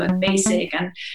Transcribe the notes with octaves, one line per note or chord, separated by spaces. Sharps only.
F#3
G3
A3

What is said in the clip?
and basic and